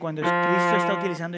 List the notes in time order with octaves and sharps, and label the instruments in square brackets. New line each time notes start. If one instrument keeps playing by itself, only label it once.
[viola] F3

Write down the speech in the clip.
cuando Cristo está utilizando